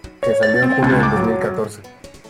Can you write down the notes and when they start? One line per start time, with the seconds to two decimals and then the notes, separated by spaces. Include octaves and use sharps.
0.23 C#5
0.43 A6
0.62 C4
0.82 C#2
1.03 D6
1.16 F#3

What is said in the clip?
que salió en julio del 2014.